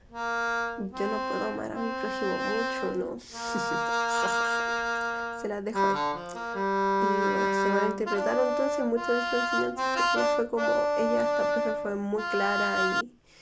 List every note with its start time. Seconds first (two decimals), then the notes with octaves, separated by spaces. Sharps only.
0.11 A#3
0.92 C4
1.73 C4
3.33 A#3
5.74 G3
5.94 D3
6.14 F3
6.35 A#3
6.55 G3
8.06 F4
8.15 D4
8.96 F4
9.76 C4
9.96 F4
10.16 D4
10.56 D4
12.17 F4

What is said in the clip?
yo no puedo amar a mi prójimo mucho, ¿no? se las dejo ahí. Y bueno, se malinterpretaron entonces muchas de sus enseñanzas, pero ella fue como, ella, esta profe fue muy clara y,